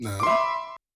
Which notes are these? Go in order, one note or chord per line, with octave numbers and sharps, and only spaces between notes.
E5 B5 C6 D6